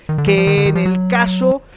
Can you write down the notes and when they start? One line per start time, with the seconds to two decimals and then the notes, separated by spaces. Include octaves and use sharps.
0.09 D#3
0.18 D3
0.27 E3
0.38 F3
0.47 D#3
0.57 D3
0.66 D#3
0.75 F3
0.86 F#3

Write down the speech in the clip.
que en el caso